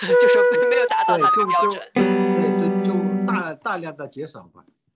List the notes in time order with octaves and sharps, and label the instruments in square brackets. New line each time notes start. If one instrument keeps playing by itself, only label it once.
[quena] B4
A5
D#6
C6
[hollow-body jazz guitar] F#3 G3 B3